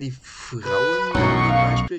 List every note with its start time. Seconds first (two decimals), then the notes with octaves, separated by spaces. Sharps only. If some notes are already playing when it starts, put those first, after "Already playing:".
0.65 B4
1.15 B1 F#2 A2 F#3 C#6
1.49 F5